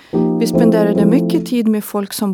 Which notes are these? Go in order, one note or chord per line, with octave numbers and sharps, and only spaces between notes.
F3 A#3 D#4 G4
F3 A3 C4 E4
F3 A3 C4 E4